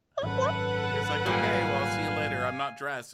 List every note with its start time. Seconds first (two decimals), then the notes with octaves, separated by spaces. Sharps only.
0.23 G#1 F#2 A4 B4 F#5
1.26 A#2 G3 F5 G#5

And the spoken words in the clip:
He's like, okay, well, I'll see you later. I'm not dressed.